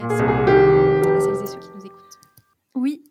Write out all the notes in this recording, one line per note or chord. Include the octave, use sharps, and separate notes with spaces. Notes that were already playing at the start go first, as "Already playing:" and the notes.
Already playing: A#2
G#4
C2
G#4
D#3 G4
F1
F1 G4